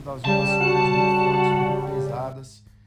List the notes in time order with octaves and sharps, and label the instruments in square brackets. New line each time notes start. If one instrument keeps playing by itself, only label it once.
[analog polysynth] C#3 G3 [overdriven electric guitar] A5
[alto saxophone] F#4